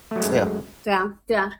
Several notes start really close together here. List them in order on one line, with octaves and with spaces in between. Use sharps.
A3 F#3 G#3 F#2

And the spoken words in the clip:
对啊，对啊，对啊。